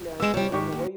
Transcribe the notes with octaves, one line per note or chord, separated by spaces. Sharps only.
G#3 B3 E6 E7
C3 G3 C#5
G#2 D#3 G4 C#6
D#2